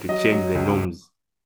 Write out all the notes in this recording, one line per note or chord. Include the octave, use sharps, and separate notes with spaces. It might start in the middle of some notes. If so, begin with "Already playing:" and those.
F#3 D#5
F#3
C#2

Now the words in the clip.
to change the norms